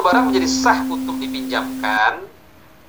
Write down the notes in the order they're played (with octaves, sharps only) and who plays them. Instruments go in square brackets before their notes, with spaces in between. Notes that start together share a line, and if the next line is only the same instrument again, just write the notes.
[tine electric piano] C4